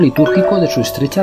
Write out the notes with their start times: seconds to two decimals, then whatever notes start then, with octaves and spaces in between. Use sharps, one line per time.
0.17 D#5
0.26 F#4
0.35 D5
0.44 E5